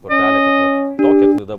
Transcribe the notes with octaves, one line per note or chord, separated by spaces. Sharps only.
C#4 D#5
D4 G4